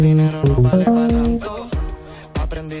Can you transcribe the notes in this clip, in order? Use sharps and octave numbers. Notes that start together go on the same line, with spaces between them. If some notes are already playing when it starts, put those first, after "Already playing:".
Already playing: D#3
C#3
B2
F#3
A#3